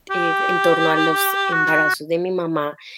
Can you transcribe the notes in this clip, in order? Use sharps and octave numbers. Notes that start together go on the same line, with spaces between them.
G4
F#4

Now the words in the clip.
eh, en torno a los embarazos de mi mamá